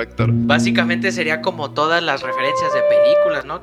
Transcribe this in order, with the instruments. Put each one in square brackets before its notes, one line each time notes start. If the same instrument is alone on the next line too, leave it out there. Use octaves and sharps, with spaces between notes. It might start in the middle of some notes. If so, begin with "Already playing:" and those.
[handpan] A#2
[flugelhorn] C5
D5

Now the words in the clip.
Héctor. Básicamente sería como todas las referencias de películas, ¿no?